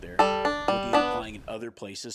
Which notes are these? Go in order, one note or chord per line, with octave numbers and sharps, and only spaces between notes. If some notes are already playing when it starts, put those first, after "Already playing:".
G3 A4
D4
G3
B3 D4